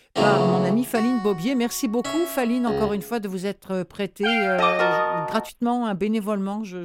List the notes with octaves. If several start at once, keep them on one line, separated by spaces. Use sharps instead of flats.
A#2 C#3 E3 F#3 A3 C4
F#4
C#4 E5
C#2
F5 G5
A4 D#5 D6
F#4 A#4 A5